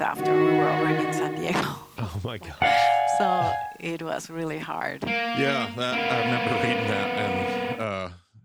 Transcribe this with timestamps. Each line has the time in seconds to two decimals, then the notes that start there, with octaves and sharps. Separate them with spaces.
0.17 D#3 F#4
2.62 D5 F5 F#5 G#5
5.07 A#3
5.92 A#3 B3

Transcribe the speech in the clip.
after we were already in San Diego. Oh my God. so it was really hard. Yeah, that I remember reading that, and uh,